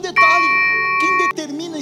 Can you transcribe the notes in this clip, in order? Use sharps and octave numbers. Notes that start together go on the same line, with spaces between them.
C#6 A#6 D7